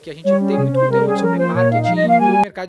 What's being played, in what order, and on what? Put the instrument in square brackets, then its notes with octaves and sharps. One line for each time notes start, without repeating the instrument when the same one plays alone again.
[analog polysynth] G3 [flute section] C#5
[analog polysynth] C#4
[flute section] G#4
[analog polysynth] C3
[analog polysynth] C3 [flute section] C5
[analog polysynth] G3 [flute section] A#4
[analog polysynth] C#4 [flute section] G#4
[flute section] C5
[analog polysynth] F3 [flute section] A#4
[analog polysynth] A#3 [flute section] C5
[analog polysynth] A#2 [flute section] C#5
[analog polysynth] D#4 [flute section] F5
[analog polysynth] F3 [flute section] F5
[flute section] D#5
[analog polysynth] A#3 [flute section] F5
[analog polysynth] G3 [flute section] G#5